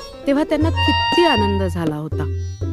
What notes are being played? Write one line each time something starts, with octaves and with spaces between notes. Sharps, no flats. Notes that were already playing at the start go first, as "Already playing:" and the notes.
A#5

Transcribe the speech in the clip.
तेव्हा त्यांना किती आनंद झाला होता.